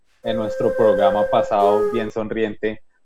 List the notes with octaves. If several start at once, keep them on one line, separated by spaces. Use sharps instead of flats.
C5
G#4